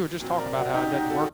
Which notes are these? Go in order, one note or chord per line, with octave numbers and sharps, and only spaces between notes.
A#2 F#3 C4
A#4 D5
F#4
D#4 G4
D#4 G4
F#4 A4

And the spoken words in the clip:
were just talking about how it doesn't work